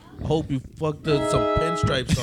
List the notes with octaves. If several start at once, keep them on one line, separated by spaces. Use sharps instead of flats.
D#4 G#4 E5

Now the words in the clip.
I hope you fucked up some pinstripes